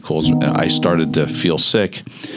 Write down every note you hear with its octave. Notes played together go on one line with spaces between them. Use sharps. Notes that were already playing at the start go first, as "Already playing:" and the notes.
D#3 B3 C4 D#4